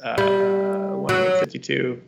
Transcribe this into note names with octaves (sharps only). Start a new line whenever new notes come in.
G3
F#3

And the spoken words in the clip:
Uh, 108, 52.